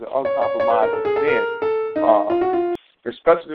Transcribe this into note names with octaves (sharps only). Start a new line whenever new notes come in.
C#5
C#5
C#5
B4
A#4
A4
G#4
A4
A#4
A4
D#4
F4
F#4
F4